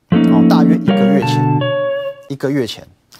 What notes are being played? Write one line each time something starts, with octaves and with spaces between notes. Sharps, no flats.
F3 A3 A#3 C#4 D#4
G3 G4 A#4 C#5 F5
B2 D3 A5
C#5